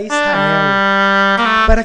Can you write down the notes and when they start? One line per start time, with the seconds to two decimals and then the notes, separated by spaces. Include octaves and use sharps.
0.11 D4
0.34 G3
1.38 A#3
1.46 A3